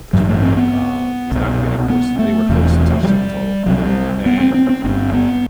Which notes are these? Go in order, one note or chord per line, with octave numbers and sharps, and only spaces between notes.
A1 G2 F#3
A3
C4
B3
C2 B2
B3
A3
E1 E2 C3
F#3
G3
C2 C3 F#3
G3
B3
C4
C4
C4
G1 G2 C4
B3